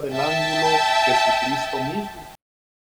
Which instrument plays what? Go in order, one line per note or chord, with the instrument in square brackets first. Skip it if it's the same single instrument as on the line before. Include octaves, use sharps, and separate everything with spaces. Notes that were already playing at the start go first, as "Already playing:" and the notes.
[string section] E5 G5 A5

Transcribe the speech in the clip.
del ángulo Jesucristo mismo.